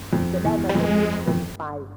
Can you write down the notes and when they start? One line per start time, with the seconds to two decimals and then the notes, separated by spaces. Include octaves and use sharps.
0.13 F2
0.45 E2
0.69 G3
0.75 F2 G#3
1.28 F2